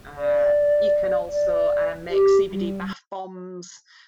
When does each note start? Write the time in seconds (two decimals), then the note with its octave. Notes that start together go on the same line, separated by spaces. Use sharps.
0.18 D5
1.29 D5
2.10 G4
2.51 G3